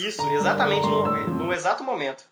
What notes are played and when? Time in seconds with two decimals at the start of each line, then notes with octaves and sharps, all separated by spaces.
0.18 D3 A#5
0.40 G3 A#3 D4
0.62 D3
0.72 A#5
0.83 G3 A#3 D4 C6
1.05 A2 E6
1.27 F3 C4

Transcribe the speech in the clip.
Isso, exatamente no, no exato momento.